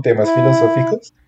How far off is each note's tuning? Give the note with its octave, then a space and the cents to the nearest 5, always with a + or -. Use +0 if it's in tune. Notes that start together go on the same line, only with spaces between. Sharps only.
E4 +5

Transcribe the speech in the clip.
temas filosóficos.